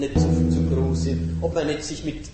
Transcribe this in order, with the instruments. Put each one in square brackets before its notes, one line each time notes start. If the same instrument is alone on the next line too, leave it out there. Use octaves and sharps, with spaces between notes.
[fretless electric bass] E2 D#3 B3